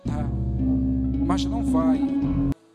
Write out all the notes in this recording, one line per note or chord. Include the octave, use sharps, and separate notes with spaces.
C2 A#2 A#3
C4
C#4
C4
C4
C#4
C#4
F#1 F2 C3 C#4